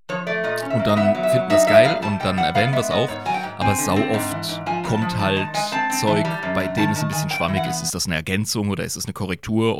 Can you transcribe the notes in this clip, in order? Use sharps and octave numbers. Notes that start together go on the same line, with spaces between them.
F3 C#5
A3 D5
A#2 D#5
C#4
E5
A#3
D#5
B3 E5
F#3
E5
F#3
D#4 E5
D#4 E5
G3 F5
G3 A5
B2 G5
G3 F#5
B3 F5
G#3 E5
B3 D#5
G#2 C#5
F#3 G#5
G5
G#2
C4 G#5
D3
C4
G#2
E3
G#2
F3 G#5
F2
A5
F3
D#3 A5
G#3 A5
G#3 G#5
C4 A5
C4
E3
G3
F#2
F#2
D#3 A5
D#3 A5
D#3 G#5
G3 G5
E3
F#5
B3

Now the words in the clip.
Und dann finden wir es geil und dann erwähnen wir es auch. Aber sau oft kommt halt Zeug, bei dem es ein bisschen schwammig ist. Ist das eine Ergänzung oder ist es eine Korrektur?